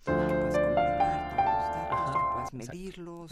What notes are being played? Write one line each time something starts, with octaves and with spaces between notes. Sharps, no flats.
D2 D3 F3 C5
C5
D5
F5
G5
G5
A5
C6
C6